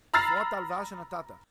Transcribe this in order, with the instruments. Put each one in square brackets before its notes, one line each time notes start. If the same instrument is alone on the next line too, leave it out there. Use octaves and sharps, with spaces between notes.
[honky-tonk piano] A#5 B5 E6 F6 A6 C7